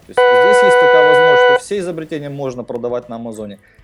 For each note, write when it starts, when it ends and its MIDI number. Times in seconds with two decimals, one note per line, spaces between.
0.18 1.56 71
0.18 1.56 78